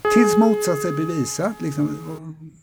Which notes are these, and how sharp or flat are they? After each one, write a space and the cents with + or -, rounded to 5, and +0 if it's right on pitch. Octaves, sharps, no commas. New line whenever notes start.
G#4 +20